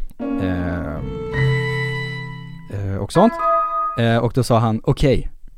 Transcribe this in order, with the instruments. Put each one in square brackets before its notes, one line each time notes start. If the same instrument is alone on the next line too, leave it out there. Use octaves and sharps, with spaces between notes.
[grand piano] A#3 C#4
[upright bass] D3 E3 [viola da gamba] A4
[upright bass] C3 E3 [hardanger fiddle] B5 [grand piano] A#6 B6
[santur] E4
D#6